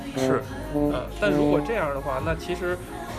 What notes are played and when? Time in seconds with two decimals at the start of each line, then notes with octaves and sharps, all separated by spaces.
0.16 C3
0.71 D3
1.25 D3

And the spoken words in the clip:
是，呃，但如果这样的话，那其实